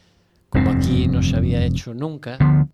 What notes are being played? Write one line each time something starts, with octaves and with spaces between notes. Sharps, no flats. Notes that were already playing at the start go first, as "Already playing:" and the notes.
F1 E2 G2 C4
D2 D3 F3 B3